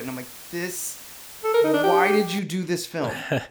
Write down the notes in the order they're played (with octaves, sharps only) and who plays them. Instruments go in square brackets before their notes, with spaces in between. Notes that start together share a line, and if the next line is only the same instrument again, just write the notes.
[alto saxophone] A4
A#4
D#4
D4
G4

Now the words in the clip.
And I'm like, this. Why did you do this film?